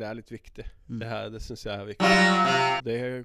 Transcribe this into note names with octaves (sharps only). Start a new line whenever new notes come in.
F#3 G3 F4
C3